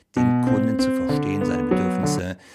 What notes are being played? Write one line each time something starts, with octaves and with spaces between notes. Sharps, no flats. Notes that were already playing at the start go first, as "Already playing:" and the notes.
B2
C4
C4
D3
B3
F#3
D3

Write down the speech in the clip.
den Kunden zu verstehen, seine Bedürfnisse,